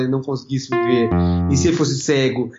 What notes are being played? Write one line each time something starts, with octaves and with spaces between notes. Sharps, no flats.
F4
F2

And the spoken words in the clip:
ele não conseguisse viver? E se ele fosse cego?